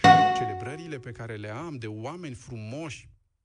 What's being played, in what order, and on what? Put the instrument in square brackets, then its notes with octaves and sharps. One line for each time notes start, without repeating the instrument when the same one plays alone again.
[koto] F#4 F#5